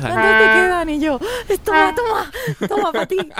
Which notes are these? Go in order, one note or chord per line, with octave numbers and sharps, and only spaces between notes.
A3
D#4